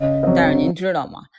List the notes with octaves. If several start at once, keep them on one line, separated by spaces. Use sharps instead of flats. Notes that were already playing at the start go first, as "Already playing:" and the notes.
Already playing: C#3 D#5
F#3 C4 D#5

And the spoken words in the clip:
但是您知道吗？